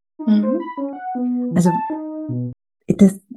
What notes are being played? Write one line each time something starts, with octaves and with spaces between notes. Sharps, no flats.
D#4
C5
B5
C#4
F#5
B3
E3
A5
D#4
B2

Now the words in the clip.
Mhm. Also das,